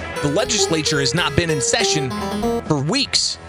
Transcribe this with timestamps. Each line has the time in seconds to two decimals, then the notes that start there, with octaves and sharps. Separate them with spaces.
0.16 B4
0.39 G#4
0.58 G4
0.62 G#4
0.86 A#4
1.17 G#4
1.49 A#4
1.80 G4
2.11 G#3
2.21 G3
2.31 G#3
2.43 A#3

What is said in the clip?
the legislature has not been in session for weeks.